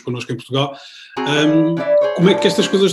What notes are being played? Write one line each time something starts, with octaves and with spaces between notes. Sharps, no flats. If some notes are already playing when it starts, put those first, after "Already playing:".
C4 F#4 G#4 G#5 A#5
F3 D#4 E4 G#4 D5
E3 C#4 F4 G4 D5 E5
G#4 C5 C#5
A2 F3 D4 A#4 G5
A#3 C#4 F4 G4 C5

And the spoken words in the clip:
connosco em Portugal, um, como é que estas coisas